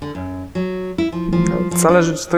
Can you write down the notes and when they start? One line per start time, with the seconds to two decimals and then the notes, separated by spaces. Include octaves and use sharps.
0.02 D3
0.15 F#2
0.55 F#3
0.98 E4
1.12 F3
1.33 F3
1.71 F3
1.89 D4